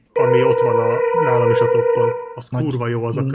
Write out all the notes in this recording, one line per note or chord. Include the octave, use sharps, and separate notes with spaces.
A#4 B4